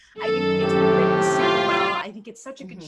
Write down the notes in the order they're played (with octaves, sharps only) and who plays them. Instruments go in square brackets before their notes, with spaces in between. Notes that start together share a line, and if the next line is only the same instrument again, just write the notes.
[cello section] F#2 D#3 [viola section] A4
[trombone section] A2 C3 G4
[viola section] F4